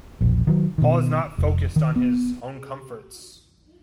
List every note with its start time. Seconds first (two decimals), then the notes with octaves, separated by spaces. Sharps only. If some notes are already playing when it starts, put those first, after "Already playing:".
0.21 E1 A#1
0.47 D#3 F#3
0.78 B2 D#3
1.38 F1
1.76 D#3
1.96 B3